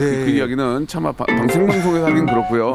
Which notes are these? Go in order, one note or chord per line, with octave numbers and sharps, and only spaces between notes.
C3 A#3 E4 A4
G4 A4 C5 F5
F5
C3 F#3 D#4
C#5 F#5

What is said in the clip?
네. 그, 그 이야기는 차마 방, 방- 생방송에서 하긴 그렇고요.